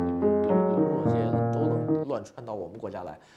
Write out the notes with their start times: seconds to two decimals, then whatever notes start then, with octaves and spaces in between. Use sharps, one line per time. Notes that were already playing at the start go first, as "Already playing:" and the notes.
Already playing: F2
0.22 G#3
0.50 F#3
0.77 D#3
1.05 A#2
1.33 A#2
1.61 D#3
1.88 D#3